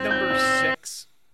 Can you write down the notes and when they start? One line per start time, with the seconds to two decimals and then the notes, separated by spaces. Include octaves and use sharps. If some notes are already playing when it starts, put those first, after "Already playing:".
Already playing: C4 G6
0.11 G6
0.30 E6